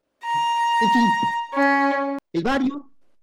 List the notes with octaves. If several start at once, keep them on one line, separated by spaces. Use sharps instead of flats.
A#5
C#4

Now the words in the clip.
En fin, el bario,